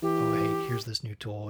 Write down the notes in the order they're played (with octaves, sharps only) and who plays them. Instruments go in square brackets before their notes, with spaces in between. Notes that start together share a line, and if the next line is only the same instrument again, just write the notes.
[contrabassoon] E3 [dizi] G4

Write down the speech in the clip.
oh, hey, here's this new tool.